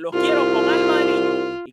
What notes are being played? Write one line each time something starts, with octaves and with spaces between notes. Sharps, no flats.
C2 F4